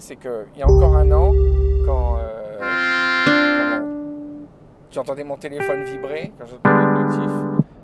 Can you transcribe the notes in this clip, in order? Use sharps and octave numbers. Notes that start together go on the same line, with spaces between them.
G#1 C#2 G4
C4 F4
D4
G4
D3 G3 G#3 B3 D4